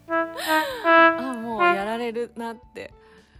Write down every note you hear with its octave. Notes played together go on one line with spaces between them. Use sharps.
E4
D#4
E4
F4